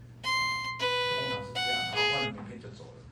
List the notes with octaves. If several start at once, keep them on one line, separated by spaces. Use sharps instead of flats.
C6
B4
F#5
G#4